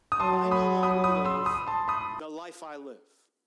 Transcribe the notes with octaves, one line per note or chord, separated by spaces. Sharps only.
D#6
F#3 A5 C6
B5 D#6
B5 D#6
B5 D#6
C6 E6
B5 D#6
A5 C6
B5 D#6